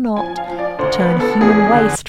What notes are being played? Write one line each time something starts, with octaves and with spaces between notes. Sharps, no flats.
F3 G#5
F5
F3
D5
D2 C5
B4
B3
A4
E2 G#4
D3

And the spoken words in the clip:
not, turn human waste